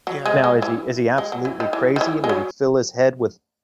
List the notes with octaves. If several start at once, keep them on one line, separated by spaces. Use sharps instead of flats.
F#3
G#3
G#3
E3
G#3
F#3
E3
D#3
E3
D#3
E3
G#3
F#3